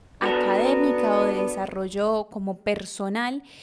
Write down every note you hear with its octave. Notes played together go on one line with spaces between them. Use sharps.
B3 D4 F#4 A4 A#4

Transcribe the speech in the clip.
académica o de desarrollo como personal